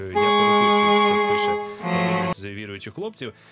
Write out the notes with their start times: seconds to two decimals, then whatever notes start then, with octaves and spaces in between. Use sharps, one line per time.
0.16 G#3 G#4 C#6
1.80 F3 F#3 A3